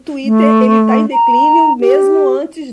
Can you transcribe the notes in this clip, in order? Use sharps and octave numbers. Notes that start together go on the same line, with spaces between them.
A3
A#5
G4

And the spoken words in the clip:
Twitter, ele está em declínio mesmo antes